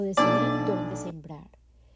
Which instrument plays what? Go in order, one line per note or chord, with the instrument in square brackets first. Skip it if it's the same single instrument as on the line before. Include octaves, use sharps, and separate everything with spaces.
[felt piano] B1 A#2 [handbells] D4 G#5 [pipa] D5